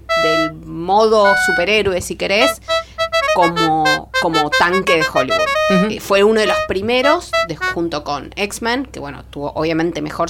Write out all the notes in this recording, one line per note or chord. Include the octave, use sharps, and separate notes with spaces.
E5
F#5
E5
E5
E5
E5
C#5
D#5
C#5
A4
C5
C5
A4
C5
C#5
C#5
C5
D#5
E5
D#5
C#5
D#5
D#5
E5
E5
F#4